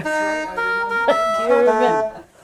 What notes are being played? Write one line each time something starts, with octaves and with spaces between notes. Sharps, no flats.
D#4
A#4
A#4
E5
C#4
A3